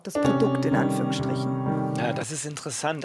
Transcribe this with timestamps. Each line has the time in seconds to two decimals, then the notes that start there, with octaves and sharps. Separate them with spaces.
0.15 D4
0.24 C3 C#4
0.71 D#3 G3
1.19 C3
1.66 D#3 G3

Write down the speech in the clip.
das Produkt in Anführungsstrichen. Ja, das ist interessant.